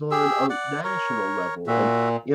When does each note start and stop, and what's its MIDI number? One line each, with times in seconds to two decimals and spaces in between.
0.11 0.46 67
0.11 0.46 68
0.11 0.46 88
0.50 0.80 74
0.50 0.80 78
0.84 1.55 70
0.84 1.55 73
1.67 2.17 46
1.67 2.09 66
1.67 2.09 76